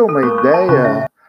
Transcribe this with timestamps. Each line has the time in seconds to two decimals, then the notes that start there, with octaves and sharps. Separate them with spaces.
0.09 A4
0.23 A#3 C#6
0.38 C#6
0.54 A5
0.69 C#3 C#6
0.85 E5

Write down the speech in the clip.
uma ideia